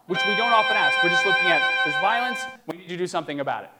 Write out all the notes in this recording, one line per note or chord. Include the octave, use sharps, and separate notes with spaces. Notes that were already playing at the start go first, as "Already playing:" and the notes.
C5 G5